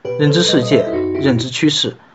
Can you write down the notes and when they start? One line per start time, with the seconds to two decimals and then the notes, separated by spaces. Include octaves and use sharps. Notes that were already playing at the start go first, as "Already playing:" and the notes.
0.05 B2 G4 B4
0.26 A4 C5
0.49 G3 B4 D#5
0.62 D#5
0.71 C5 E5
0.87 E4
0.93 F#2 D#4 F#4
1.15 E4 G4